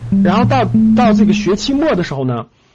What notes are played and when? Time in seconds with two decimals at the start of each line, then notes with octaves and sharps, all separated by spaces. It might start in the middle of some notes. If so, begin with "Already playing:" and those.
Already playing: A#2
0.12 G3
0.43 A#2
0.74 A3
1.05 G#3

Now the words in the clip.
然后到到这个学期末的时候呢，